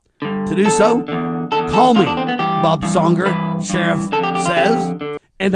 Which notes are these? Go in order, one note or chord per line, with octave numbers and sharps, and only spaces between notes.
G2 D3
E2 D3 A4
E2 D3
E2 D3 A4
A4
E2 D3 F4
D4
C4
B3
G2 E3 G4
G2 E3
G2 E3 B4
G2 E3
F2 D3 A4
G4
G4
F4
F2 D3 G4
D3